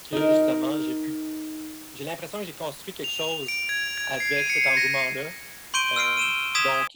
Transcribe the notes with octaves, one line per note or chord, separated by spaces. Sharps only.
D#4 A#4
F7
F7
D7
G#6
G#6
C7
D#7
C#7
C#7
A#6
C6 C#6 G6 D7 D#7 G7
E6 F6 C7 D7
D#7 E7 G7
D#6 E6 G#6 B6 E7 F7